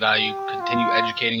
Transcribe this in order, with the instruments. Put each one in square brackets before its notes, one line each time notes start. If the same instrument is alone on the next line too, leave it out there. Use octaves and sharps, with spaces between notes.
[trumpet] G4
F4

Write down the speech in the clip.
value, continue educating